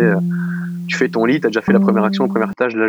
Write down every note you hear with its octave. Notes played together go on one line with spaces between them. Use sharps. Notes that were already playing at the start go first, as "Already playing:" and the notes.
Already playing: F3
G3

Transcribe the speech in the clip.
euh, tu fais ton lit, t'as déjà fait la première action, la première tâche de la